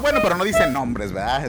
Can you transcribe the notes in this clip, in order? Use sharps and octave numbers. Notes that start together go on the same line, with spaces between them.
D#5
E5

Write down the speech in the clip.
Bueno, pero no dice nombres, ¿verdad?